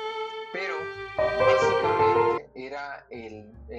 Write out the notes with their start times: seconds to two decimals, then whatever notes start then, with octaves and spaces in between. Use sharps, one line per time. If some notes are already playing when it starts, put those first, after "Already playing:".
Already playing: A4
0.55 G4
1.18 G4 D#5
1.40 C5
1.62 A#4
1.84 F4 A4
1.99 A4
2.15 A#4